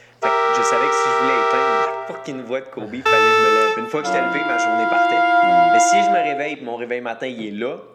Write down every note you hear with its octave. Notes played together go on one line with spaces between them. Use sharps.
G4 A#4 E5
A4
E4 F4 F5